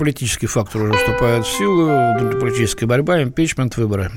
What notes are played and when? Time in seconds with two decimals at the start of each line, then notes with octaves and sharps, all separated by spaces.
0.93 C4 B4
1.54 C6
1.88 F5
2.15 G4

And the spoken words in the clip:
политический фактор уже вступает в силу, внутриполитическая борьба, импичмент, выборы.